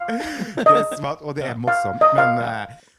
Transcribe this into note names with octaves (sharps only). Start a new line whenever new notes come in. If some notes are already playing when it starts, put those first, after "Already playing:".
Already playing: F5
D#5
F5
D#5
F5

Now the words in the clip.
Det er smart, og det er morsomt. Men eh,